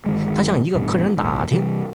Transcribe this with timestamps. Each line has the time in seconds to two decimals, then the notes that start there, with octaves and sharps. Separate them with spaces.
0.06 G1 D#3 G#3
0.74 A1 G2 B2
1.17 A#1 G#2
1.52 C3 E3 G3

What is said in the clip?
他向一个客人打听，